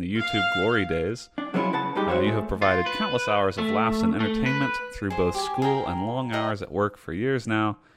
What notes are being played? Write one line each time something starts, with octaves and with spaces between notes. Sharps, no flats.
F5
D4
F#3 G#3 B3 C#4 E4 F4
C#3 B4 F#5 A5
G2 G3 G#3 D#4 G4
F#4 A4 C5 C#5
A2 G#3 A3
F4
B4
A3
A3
B4
G#4 C5
G4 G#5
G#4 A#4 G5 A#5
A#4 D#5 G5